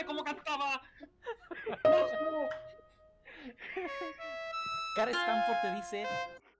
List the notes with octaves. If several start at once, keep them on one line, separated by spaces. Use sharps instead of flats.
D#5
C#5
E5
E6
F4 G#5
C5